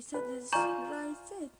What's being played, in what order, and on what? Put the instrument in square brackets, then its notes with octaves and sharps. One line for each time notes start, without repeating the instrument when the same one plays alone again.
[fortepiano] B4
[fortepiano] F4 D5 G#5 [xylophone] A#5 C#6 G6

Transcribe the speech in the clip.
satisfied